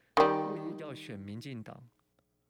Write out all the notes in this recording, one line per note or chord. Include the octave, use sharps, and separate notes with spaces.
D#3 G3